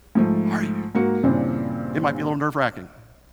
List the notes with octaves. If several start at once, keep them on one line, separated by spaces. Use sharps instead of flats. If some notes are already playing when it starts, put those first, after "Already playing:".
G#2 F3 A3
G#2 A#3 F#4 C#7
G2 A#2 C#3 E3 C4 D4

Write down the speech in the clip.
Are you? It might be a little nerve wracking.